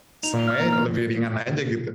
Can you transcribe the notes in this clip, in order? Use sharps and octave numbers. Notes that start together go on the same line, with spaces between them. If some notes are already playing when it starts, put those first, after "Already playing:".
D#4 F7
F6
A#3
F6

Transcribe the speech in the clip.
semuanya lebih ringan aja gitu.